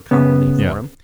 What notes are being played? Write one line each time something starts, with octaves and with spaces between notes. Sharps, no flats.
C#3 B3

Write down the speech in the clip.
colony for Yeah. them.